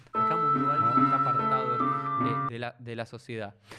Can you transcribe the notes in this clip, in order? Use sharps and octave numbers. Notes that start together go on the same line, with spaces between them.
A3 E6
C#3
C#3
A3
C#3 D6
E6
D6
C#3